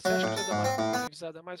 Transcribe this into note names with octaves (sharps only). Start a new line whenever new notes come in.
F#3
A2
A4
G#2
C4
A2
B3